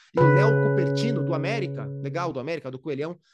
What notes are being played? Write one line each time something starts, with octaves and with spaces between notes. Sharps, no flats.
C#3 B4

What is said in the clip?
E o Léo Cupertino, do América, legal, do América, do Coelhão,